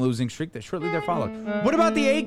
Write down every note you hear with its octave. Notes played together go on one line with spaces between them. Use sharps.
G#4
A3
G#3
A3